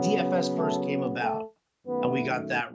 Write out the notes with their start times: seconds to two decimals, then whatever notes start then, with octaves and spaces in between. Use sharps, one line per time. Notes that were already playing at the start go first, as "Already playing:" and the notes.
Already playing: C#3 F#3 B3
0.55 A3 A4
1.21 A3 A4
1.86 F#2 D#3 A3 B3 B4